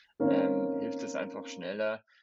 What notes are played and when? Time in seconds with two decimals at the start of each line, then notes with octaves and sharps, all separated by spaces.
0.20 D#3 A#3 C4 C#4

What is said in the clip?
ähm, hilft es einfach schneller,